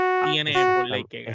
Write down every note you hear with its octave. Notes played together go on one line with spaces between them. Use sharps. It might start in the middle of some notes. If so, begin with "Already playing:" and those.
Already playing: F#4
F#4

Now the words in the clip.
Tiene por ley que ganar.